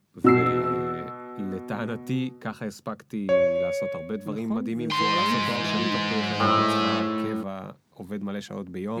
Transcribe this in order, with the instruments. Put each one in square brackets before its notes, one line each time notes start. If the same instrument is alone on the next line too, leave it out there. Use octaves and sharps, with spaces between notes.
[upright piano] B2 E6 C7
[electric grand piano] C#5
[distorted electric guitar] G#2 C6
[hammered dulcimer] A2